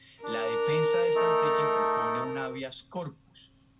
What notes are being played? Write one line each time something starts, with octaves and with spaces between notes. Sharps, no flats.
D4 A#4
A3 D#4 A4